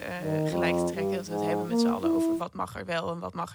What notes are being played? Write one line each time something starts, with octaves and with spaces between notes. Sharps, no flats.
D#3
F2
G2
G#2
A#3
E4